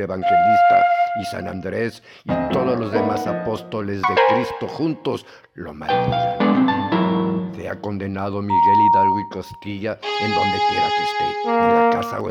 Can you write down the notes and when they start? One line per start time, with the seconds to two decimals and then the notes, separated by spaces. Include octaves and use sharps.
0.22 F5
2.29 D2 C4 D#5
2.50 G#2 F#3 A3 C4 E5
2.71 C#5
2.92 A3 A#3 D4 D#4 B4 F#5
3.10 F#5
3.26 F3 D#5
4.03 F#5 B5 C#6
4.17 A#4 C5 G5 G#5 A#5 B5
5.89 B1 B4 G5
6.12 F5
6.40 G#3 B3 D4 A4 B4 D5
6.53 B1 B3 C4
6.68 G2 A5
6.91 E2 G#2 F#3 E4 A#4
8.50 A#5
10.05 G#4
11.46 A#3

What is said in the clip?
evangelista y San Andrés y todos los demás apóstoles de Cristo juntos lo maldigan. Sea condenado Miguel Hidalgo y Costilla en donde quiera que esté, en la casa o